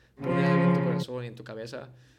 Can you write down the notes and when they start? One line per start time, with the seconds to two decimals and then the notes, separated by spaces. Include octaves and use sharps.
0.21 C#3 F3